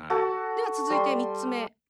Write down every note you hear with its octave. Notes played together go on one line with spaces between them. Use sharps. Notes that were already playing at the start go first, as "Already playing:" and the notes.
F#4 A4 A5
G3 C6